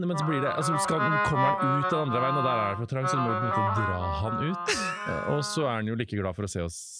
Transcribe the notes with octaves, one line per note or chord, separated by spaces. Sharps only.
G3
F3
F#3
F3
F3
F#3
G3
F#3
G#3
G#3
G3
F#3
F#3
F3
F3
F#3
F3
F#3
F#3
G3
A3
G#3
G3
F#3
F3
F#3
G#3